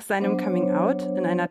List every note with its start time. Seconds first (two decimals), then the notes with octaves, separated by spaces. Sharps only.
0.20 F#3 B3 D4 C5
0.44 C#5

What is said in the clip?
seinem Coming-out in einer